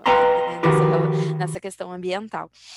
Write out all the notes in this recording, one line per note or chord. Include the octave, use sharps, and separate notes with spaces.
B4 D#5 F5 G5 A#5 C6
D#3 F3 F#4 G4 A#4 B4